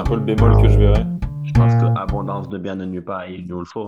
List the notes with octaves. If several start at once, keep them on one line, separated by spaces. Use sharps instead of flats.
C#3
G#1
F3
D3
A#2
C#3